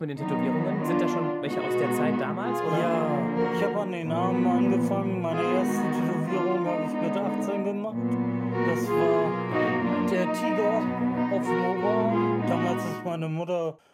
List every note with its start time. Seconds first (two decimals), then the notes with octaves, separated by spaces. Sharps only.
0.16 D#3 F#3 B3 D#4
0.80 D4 F4
1.44 B2 G#3 B3 D#4 F#4
2.41 F4 G#4
2.74 D3 F3 A#3
3.38 F#4 A#4
4.03 A#2 F3 B3
5.31 D#3 G#3 B3 F4 G#4
5.64 D#4 F#4
6.28 D4 F4
6.61 D3 G#3 B3 D#4
6.93 D#4
7.25 D#4
7.90 A#2 F#3 B3
8.54 F#4 A#4
8.86 F4 G#4
9.18 B2 F#3 A#3
9.51 D#4 F#4
9.83 D4 F4
10.15 D#4
10.48 B2 F#3 B3
11.11 D#4
11.44 F#4 A#4
11.76 A#2 G#3 B3 F#4 A#4
12.09 F4 G#4
12.41 D#4 F#4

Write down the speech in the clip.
mit den Tätowierungen? Sind da schon welche aus der Zeit damals? Oder? Ja, ich habe an den Armen angefangen. Meine erste Tätowierung habe ich mit 18 gemacht. Das war da oben ein der Tiger, Tiger ja. auf dem Oberarm. Damals ist meine Mutter